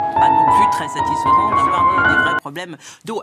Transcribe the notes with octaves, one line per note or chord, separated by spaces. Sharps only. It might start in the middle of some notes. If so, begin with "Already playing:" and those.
Already playing: E5 G#5
A5
A#5
B5
A#5
C6
C#6
C6
F6
F#6